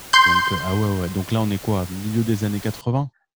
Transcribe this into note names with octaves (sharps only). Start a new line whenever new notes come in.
C6 G6